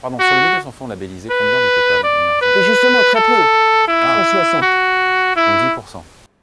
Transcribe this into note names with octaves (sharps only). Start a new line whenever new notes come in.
F#4
B4
D5
B4
A4
E4
F#4
E4